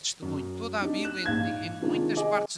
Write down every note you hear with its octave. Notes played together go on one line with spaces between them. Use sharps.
F#2
D4 D#4 G4
F#6 E7
A#1 G#2 F5 G#6
C3 D#3 G#3 D4 F4
G#4 D#5 D6